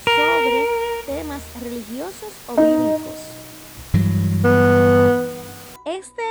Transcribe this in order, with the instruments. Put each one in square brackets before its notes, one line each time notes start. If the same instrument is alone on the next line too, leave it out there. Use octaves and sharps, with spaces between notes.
[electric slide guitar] A#4
[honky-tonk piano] D#4
[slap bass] G2 E3 F#3
[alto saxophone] B3